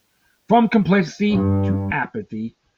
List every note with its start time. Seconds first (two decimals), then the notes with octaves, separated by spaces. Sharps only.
1.31 G2